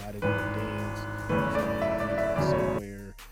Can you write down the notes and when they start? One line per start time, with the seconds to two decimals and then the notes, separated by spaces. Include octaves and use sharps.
0.22 G#1 G#2 E3 B4
1.29 E2 C#3 E3 A3 B4
1.55 D5
1.82 E5
2.00 D5
2.18 E5
2.36 E1 E2 C#3 F#3 D5
2.53 C#5